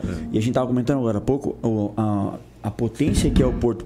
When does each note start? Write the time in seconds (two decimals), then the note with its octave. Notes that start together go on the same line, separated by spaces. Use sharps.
0.04 A#3
3.07 C4
3.16 A#3
3.36 A#3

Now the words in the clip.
anos. E a gente estava comentando agora há pouco o- a, a potência que é o Porto